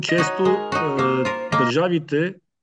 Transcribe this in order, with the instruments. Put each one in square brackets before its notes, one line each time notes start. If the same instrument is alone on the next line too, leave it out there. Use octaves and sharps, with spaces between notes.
[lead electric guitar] D#5
[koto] D#4 F#4
[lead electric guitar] C#5
[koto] G#3 [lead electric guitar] A#4
[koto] D#4 F#4
[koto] A#3 [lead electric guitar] C5
[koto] F4 A#4
[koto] A#3 [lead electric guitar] D#5